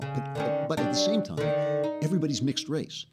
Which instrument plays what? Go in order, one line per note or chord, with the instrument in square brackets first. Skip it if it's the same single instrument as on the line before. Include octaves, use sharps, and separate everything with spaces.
[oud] C#3
D3 D#3 C#4
F#3 G3 D4
D3 D#3
D#4